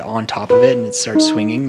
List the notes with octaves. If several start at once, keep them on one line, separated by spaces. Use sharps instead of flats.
B4
D#4